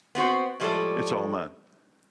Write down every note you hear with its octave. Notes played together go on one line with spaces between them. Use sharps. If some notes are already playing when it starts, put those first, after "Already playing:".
B3 C4 F#4 C5
A2 F3 G3 G#3 A4 D5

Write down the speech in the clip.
It's all mine.